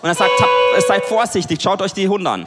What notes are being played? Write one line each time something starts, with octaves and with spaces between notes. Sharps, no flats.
B4 C#5